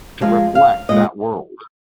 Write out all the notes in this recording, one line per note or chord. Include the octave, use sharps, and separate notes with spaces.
C3 F3 G#3 F5
F5
A#2 G#3 D#5